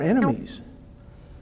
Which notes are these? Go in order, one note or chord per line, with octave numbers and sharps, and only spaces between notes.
C#4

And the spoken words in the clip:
enemies.